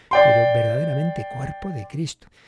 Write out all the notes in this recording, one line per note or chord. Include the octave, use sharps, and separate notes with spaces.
D5 G5 C6